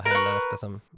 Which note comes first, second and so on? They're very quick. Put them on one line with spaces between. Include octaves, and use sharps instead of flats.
A#4 B4 C#6